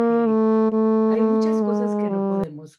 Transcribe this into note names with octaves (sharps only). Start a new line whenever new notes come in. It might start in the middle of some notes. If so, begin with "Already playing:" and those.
Already playing: A#3
A3
A3
A3
G#3
G3